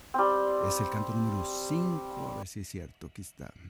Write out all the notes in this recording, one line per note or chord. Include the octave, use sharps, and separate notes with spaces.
G3 C4